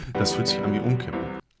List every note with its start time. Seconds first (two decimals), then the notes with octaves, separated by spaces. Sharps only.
0.15 E2 D3 G3 B3
0.31 G3 B3
0.48 G3
0.63 F#3
1.13 C2 C3 E3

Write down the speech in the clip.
Das fühlt sich an wie umkippen.